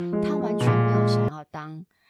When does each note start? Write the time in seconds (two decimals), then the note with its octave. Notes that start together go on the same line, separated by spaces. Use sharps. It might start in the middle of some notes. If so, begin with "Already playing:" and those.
Already playing: F3
0.13 G#3
0.40 G#3
0.60 B2
0.66 A#2 G#3
0.94 G#3